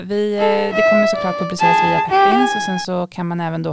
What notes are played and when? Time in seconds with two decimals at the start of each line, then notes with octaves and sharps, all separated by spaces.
0.39 A4
0.73 E5
1.15 D5
1.59 G#4 A5
2.10 G4
2.39 G#5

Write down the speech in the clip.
Vi, eh, det kommer såklart publiceras via Peppins och sen så kan man även då